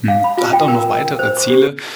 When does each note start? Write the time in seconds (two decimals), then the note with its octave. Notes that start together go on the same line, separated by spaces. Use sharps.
0.08 F5
0.24 B5
0.37 F4
0.53 G5
0.68 A#4
1.19 C5
1.37 C#6
1.50 G4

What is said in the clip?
Mhm. Hat auch noch weitere Ziele,